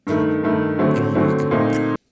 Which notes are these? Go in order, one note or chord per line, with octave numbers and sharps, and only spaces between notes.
G2 D#3 A3
G2 D#3 A3
D3 F#3 A3 C4
D3 F#3 A3 C4
A#2 A3 C4 D#4